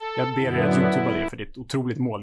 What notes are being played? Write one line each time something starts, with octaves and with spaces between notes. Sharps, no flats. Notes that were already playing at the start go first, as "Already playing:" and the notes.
Already playing: A4
F#2 D3 B3 E4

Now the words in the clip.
Jag ber er att youtuba det, för det är ett otroligt mål.